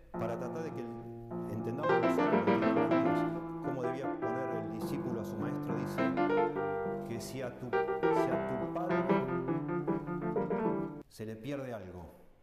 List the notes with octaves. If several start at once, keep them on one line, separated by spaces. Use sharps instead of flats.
A#1
A#2
A#2
A#2
A#1
A#2
C5
A#1 G4 A#4
C4 E4
A#1 A#3 D4
A3
G3 A#3
A2 G3 A#3
A3 C4
A1 A#3 D4
C4 E4
E3 D4 F4
E3
E3 D4 F4
E4 G4
E3
D4 F4
A2 E4 G4
E3
G1
G1
D3
G1
G1 C4 E4
D4 F4
D3 A#4
F4 A4
G2 G4 A#4
G1
C2
C2
C2 G4 A#4
G4 A#4
E3 G4 A#4
A4
E4 G4
C2
E3
C2 F3
E3 G3
C3
F3
D3 E3
F3
D3
E3 G3
D3 F3
F3 A3
F2 G3 A#3
G3 A#3
A3
D3 E3 G3